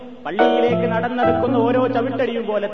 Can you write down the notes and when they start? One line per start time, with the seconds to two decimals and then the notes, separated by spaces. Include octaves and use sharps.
0.39 E4 A#4 C#5 D5 E5 F#5
0.68 A2 F3 E5
1.22 E2 G#2 E4 E5 G5
1.47 A#2 C4 C#4